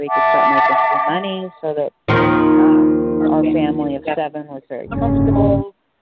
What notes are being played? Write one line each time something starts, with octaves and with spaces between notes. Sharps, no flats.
E5 F#5 A5 D6
D#2 D#3 F3
F#1 G#2 D3 G3 C#4